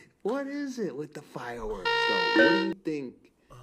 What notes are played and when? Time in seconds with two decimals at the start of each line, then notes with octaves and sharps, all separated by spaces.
1.86 A#4
2.36 E4 C#5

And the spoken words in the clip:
what is it with the fireworks though? What do you think